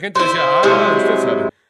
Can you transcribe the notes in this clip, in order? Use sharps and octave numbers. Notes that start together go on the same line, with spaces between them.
E4 C5
C3 F#3 G#3 E4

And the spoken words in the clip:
gente decía, ah, usted sabe.